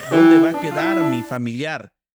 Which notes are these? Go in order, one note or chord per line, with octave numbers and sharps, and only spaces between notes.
E3 G4
D4
F4
E4
D4